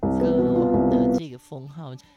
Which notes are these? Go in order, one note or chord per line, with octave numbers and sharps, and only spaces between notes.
C2
B3
B2
F4
C2
B3